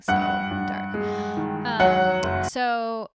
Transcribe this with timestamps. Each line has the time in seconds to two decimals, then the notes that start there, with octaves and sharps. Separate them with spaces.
0.08 G2 F#5
0.51 G2
0.94 G#3
1.37 D#3
1.80 F#3 F#5
2.23 F#1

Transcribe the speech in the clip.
so dark. Um, so